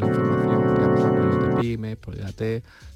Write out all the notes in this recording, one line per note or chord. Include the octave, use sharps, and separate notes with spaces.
B2 D3 F#3 A3 C4 F#4